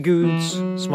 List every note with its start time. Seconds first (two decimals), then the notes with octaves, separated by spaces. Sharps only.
0.22 E3
0.53 F#3